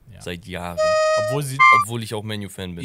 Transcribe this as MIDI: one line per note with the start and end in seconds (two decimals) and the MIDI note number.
0.77 1.33 75
1.60 1.75 84
1.60 1.81 86